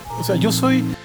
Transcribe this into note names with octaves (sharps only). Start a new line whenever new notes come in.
G#5
A#2 A#5
F3 C4 D#4
A#2
F3 C4 D#4